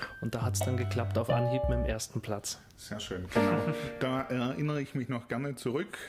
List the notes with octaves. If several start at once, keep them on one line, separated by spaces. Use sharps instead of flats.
G6
G2
E5 F#5
B2 D5 G#5
B1
A#3 D4